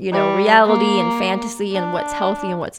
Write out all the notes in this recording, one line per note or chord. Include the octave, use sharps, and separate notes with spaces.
G3
A#3
D4